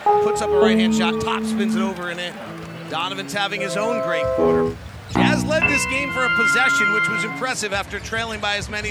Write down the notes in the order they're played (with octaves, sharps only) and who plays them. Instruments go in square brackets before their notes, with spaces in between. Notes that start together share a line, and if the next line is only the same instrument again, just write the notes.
[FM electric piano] G#4
A3
[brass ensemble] C5 E5
[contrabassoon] E2
[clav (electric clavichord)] B1
[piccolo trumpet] B4 [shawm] C6 [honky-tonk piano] E7
[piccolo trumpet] F6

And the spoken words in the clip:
puts up a right hand shot, top spins it over and in. Donovan's having his own great quarter. Jazz led this game for a possession, which was impressive after trailing by as many